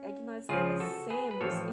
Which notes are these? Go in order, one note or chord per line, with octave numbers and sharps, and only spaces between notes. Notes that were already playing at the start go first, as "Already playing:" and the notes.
Already playing: C#4
C#2 C#3 F3 F4 G#4
F#4 A4
G#4 B4
B4
A1 A2 F3 A4 C#5